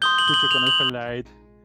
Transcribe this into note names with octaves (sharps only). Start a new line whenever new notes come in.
C6 D#6 G6 G7
F#7
G7
F#7
F7
F#7